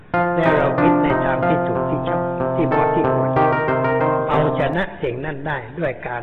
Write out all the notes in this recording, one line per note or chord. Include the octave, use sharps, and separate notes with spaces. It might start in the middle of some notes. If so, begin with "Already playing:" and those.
F3 F4
C3 D#4
F3 D4
C3 D#4
F3 F4
C3
F3
C3
D#3 A4
C3
D#3 G4
A#4
C3 C5
A#4
D#3 C5
C3